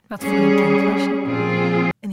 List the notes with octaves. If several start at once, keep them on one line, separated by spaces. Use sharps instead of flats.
G3 C#4 G#4
A#2 F3 C4 F4 G#4